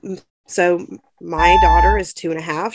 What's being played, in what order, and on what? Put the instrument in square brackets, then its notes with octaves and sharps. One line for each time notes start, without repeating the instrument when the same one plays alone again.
[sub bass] A1 [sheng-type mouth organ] A5
[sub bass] A#1